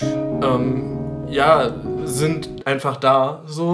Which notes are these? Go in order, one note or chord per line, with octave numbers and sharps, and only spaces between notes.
C#3 D#4
D#2
C#3
D#2
B3
D#2
G#1 F#4
G#1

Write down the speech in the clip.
ähm, ja, sind einfach da so.